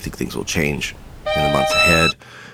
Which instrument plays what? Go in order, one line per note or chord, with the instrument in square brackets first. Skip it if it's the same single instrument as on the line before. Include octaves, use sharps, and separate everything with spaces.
[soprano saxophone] D#5 [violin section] G5
[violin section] E6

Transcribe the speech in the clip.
think things will change in the months ahead.